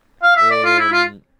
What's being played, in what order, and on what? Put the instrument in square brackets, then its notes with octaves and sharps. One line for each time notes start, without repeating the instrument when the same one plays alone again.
[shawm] F5
E5
D5
F4
E4
F4